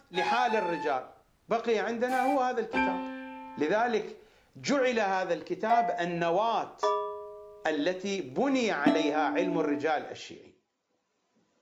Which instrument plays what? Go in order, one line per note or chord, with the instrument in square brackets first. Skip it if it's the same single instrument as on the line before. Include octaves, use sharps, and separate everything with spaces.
[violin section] G#5
A5
[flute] G5
[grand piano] C4 A5 G6 D7
[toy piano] D5 F5 A5
G#4 D#5 B5 D6
[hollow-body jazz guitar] D4 E5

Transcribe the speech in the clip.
لحال الرجال. بقي عندنا هو هذا الكتاب. لذلك جعل هذا الكتاب النواة التي بني عليها علم الرجال الشيعي.